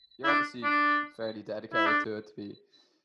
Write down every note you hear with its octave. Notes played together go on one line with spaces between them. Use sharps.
E4
D4
D4
E4
D4